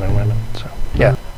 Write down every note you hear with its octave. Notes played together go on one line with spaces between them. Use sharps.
A2
D3
C3